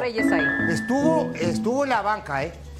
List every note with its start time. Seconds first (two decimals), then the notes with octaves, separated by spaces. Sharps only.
0.18 C#4 E4 B6
0.28 A6
0.39 G#6
0.49 A6
0.59 A2 A6
1.01 E3 B3
1.42 A2